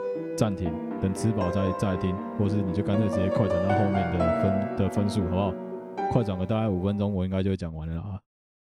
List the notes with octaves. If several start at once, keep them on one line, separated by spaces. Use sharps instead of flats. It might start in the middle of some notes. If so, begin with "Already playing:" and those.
Already playing: G3 B4
E3
E3
A#3
G2
G3
G3 C5
G2
G3
A#3
E3
E3
A#3 C#5
D5
F#3
C#5
F#3
D5
C2 F#5
C2 F5
A#3 E5
B2
F#3
A#3
F#3
F#3
F#3
G3 G5